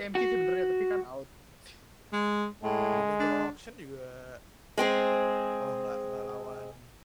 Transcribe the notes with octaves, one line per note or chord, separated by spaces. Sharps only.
F#4
G#3
A2 G#3
D4
G#3 C4 G#4 C5